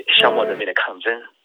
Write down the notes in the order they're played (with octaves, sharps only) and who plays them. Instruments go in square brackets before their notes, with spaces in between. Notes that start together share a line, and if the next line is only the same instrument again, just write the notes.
[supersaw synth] D3 F#3 C4 [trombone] A3